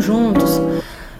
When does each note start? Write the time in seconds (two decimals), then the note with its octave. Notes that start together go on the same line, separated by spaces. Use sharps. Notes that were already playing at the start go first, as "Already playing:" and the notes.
Already playing: E3 G3 A#3 D4
0.35 E3 G3 A#3 C#4 D4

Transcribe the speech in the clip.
juntos.